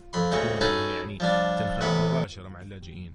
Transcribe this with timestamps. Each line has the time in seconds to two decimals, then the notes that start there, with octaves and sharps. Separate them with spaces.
0.13 F2 B5 C6
0.31 D2 C#3 G#3 C4 C#6
0.61 C#4 D#4 F#4 G#4 A4 B4
1.20 F3 G3 D4
1.81 A1 C3 B3 F#5 B5